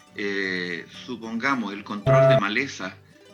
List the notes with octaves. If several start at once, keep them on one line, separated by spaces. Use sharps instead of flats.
C#3 E5